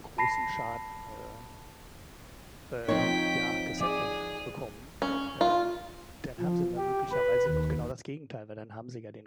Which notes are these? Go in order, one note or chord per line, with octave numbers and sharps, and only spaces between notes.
A5 B5 A#6 C7
F3 C4 D#4 C#5 G5 B6
G#4 D5
C#4
F4
F3
G4
B4
D#2